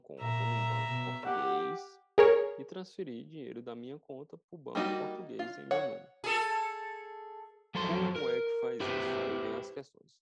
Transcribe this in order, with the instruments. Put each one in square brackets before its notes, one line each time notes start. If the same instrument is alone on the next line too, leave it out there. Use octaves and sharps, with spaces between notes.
[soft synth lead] A#2 [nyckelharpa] E5 A#5
[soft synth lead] B2
[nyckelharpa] G4 [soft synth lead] F#5
[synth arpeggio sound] G#4 A#4 C#5
[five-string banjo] G3 A#3 D#4 F4 F#4
F4
C#5 F#5
[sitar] G#4 A4
[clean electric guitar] F3 F#3 A4 C5 C6
A#4
E4 G4 B4 C5 E5